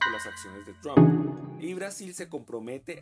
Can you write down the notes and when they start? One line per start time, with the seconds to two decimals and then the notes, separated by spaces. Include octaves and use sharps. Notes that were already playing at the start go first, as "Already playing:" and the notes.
0.01 B5 C6 F#6 G6 A#6 B6
0.97 C#3 E3 D4 D#4 F#4 G#4